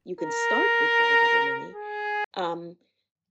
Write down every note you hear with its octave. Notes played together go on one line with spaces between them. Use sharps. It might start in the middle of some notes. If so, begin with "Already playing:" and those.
A#4
G#4